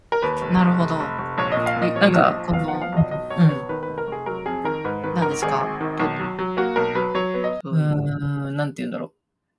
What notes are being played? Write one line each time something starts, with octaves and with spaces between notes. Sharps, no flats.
A#4
D#2 B4
F1
F1
F1
F1
F1
A#1 C#5
D#5
A#2
F5
A#2
D#5
F3 C#5
A#1 C#5
D#5
F3
B3 F5
F3 F#5
F5
B1 D#5
B1 D#5
B1 C#5
B3 C#5
D#3 B4
F1 B4
A#4
F1 G#4
F#3 A#4
F2 G#4
D#3 A#4
G#2 B4
D#3 B4
G#1 A#4
G#1 G#4
G#1
D#3
B1
F#3
F#3
A#3 F#4
B1 A#4
F#3 B4
F#3 C#5
B3
D#5